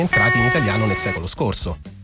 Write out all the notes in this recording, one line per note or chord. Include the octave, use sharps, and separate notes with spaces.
F#4